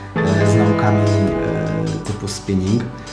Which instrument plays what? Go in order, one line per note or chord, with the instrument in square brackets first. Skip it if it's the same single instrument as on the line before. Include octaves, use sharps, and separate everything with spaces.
[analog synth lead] E3 [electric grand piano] A3 G#4 A6
[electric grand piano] G#3